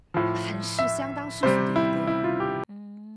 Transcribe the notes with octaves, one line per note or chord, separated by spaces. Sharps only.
A2 F3
E5
C3 G3 C5
E4
E4
F4
G4